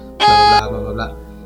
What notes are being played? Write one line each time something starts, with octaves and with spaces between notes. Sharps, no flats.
G#4